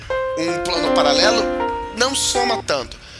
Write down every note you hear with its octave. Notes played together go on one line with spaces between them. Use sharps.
C5
F4
D4
C4
F4
A#4
G4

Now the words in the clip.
um plano paralelo, não soma tanto.